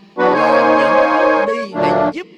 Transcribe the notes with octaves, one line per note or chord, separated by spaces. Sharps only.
E2 F#3 B3 D4 F#4 B4
A#3 D#4 C5 C#5 G#5
C#5
D2 A#2 F#3 A3 A#3 D4